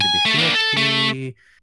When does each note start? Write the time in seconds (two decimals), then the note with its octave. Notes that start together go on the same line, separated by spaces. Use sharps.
0.01 G#5
0.25 A3
0.39 A#3 D4
0.54 A4
0.77 A3